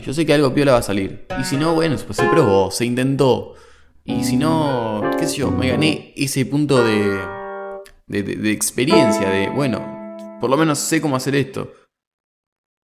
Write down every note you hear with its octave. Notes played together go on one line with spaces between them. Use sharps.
F#3
D#3
F4 G#4 C5
D2 B2 B3 C#4
A#4 B4
C#4 F4 G4 A4 C5 D5
A#1 F#2 B3 F#4
G#2 D3 G3 A#3 F#4
G3 A#4 C#6
G#3 E4 A4 E6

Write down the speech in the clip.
Yo sé que algo piola va a salir. Y si no, bueno, se probó, se intentó. Y si no, qué sé yo, me gané ese punto de, de, experiencia, de, bueno, por lo menos sé cómo hacer esto.